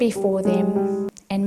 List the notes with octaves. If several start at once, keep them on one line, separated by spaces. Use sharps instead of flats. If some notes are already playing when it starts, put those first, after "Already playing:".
G3
G#3
G3
G3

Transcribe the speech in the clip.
before them and